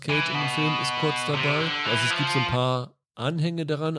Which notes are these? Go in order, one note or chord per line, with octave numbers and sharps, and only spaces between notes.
E3
B2
C3
D3
E3
F3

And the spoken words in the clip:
Cage in den Film, ist kurz dabei. Also es gibt so ein paar Anhänge daran.